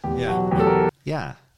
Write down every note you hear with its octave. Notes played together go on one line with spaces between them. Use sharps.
E2 G4
B2 F#3 F#4
E2 G4
A4
A#4